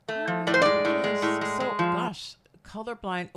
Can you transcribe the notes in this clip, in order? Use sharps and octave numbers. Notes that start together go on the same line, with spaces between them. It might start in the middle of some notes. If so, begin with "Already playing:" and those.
A3
F3
A2 D5
C5
G#3 D5
A2
G#3
A2
G#3
G#3
F3